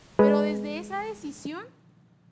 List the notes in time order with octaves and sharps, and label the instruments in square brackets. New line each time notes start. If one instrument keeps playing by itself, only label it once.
[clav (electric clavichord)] G#3 B4